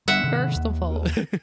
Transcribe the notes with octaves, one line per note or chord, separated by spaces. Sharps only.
G3 B3 D4 E5 F#5
C3 D#3
D#2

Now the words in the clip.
First of all.